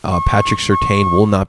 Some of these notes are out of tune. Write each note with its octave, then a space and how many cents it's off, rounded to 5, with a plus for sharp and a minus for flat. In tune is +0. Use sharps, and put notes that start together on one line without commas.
C#6 -35
C#6 -30